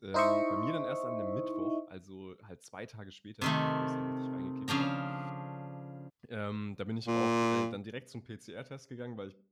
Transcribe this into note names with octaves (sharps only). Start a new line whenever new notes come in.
D#4 E4 C5 D#5 E5 C#6
C3 D#3 A3
C#3 F3 D4 A#5
A#2